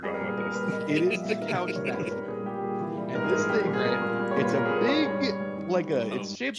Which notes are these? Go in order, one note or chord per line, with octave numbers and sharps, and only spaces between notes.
G3 G#4
A#4
A#2
G#4
G3 A#4
A#2 B4
G3 D#5
A#2 D#5
G3 E5
A#2 E5
D#3 A#4
G3
G2 C#5
G2 B4
G3 A#4
A#2 G#4
G3 G4
A#2 G#4
E3
G3
G#2 A#4
G#4
G#2 A#4
G#4
G3 G4
A#2
G#4
G3 A#4
A#2
G3
C#5
A#2
B4
G3 A#4
G#4
A#2
A#4
G3 C#5
G2
G3
G2
D#3
G3
G#2
G#2